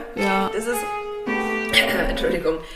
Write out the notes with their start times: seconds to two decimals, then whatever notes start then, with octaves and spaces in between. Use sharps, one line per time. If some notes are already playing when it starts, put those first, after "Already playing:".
Already playing: A#3
0.17 A4
0.72 G#4
1.27 A3 B3 G4
1.71 C#4
1.81 A#3 C4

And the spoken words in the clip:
gell? ja. Das ist, Entschuldigung,